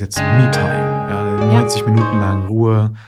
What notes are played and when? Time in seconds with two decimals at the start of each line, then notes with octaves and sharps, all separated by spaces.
0.16 F#2 C#3 G#3 D4 G5
0.53 A#3 G#4 G5
1.38 F#4 D5
1.97 C#4 D#4 C5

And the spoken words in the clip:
jetzt Me-Time. Ja, 90 ja. Minuten lang Ruhe,